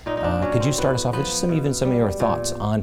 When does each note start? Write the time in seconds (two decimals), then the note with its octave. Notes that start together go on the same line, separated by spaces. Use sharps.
0.06 A#2 D#4
0.17 D#4
0.24 D4
0.42 F#3 C#4
0.60 C4
0.78 A2 B3
1.13 F3 B3
1.49 B2
1.85 G3
2.20 A#2